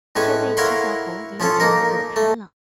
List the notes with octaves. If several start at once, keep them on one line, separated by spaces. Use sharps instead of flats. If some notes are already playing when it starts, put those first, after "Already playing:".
A2 G#3 C#4 B4 G#5
E4 A#4 C#5 F5 F#5 C6
F3 C#4 F4 A4
A#3 D#4 A#4
A3